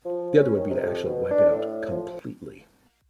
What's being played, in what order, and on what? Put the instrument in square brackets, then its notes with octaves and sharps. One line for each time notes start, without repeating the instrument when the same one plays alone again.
[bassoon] F3
C#4
D#3
C3
F2
B2
D4
A2
F3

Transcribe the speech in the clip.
the other would be to actually wipe it out completely.